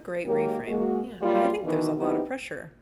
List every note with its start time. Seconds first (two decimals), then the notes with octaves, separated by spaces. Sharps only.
0.25 D#3 F#3 G#3 A#3 G4 A#4
0.67 G#3 A#3 F#4
1.21 F#3 G3 A#3 F4
1.63 B2 D#3 E3
1.97 F#3 B3 C4 D#4 E4 G4